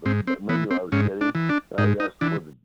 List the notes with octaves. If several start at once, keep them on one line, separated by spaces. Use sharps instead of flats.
G#2 C4
C4
E3 B3
C4
G#2 C#4
D4
E3
D4
G#2 D#4
D#4
E3 D4